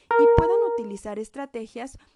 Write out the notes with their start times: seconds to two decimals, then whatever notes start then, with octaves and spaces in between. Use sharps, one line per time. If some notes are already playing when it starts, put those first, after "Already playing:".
0.11 A#4